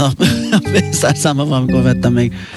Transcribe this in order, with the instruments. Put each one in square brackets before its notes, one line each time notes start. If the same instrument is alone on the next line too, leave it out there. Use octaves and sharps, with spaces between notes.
[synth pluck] A#3 D4
G2 D3 G#4 G5 B6 D7
C2 G2 F#3 C4 A6 D#7